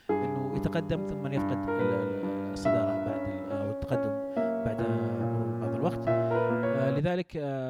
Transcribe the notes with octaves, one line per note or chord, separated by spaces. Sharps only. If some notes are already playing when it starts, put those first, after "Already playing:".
G2 G#4
G2
G3
G2
A#4
G2 B4
G2
G2 E5
C#4
C#4
C#4
A#3 E5
A#2
A#2
C#4
A#2 E5
A#4
B4
A#3
C#5